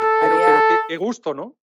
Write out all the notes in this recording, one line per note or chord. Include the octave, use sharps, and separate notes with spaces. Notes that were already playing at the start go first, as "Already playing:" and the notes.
Already playing: A4
A4